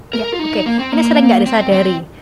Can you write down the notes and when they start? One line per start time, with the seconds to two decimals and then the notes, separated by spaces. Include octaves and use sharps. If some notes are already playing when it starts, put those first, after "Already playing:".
0.13 A#4
0.32 F4
0.39 D#4
0.66 A#3
0.79 C4
0.92 A#3
1.46 C4
1.72 C4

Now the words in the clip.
Ya, oke. Okay. Ini sering nggak disadari